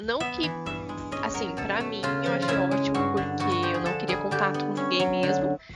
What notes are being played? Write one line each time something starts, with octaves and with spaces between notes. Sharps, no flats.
B3 E5
E3
G2 E5
G#3
C#4 D#5
F#3 A#4
B2 A4
A3
C#3 F4
F3
F4
C#3 E4
G#3
G2 F#4
D3
G2 F#4
F#4
F3 G4
G#4
D3 A4
G3 G#4
D3 G4
B3
C#4
F#3
D3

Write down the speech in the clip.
Não que assim, pra mim eu achei ótimo porque eu não queria contato com ninguém mesmo.